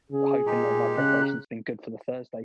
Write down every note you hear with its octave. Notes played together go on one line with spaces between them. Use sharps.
C#3 G#4
A#2 G#3 D#4 G4
C#3 F#6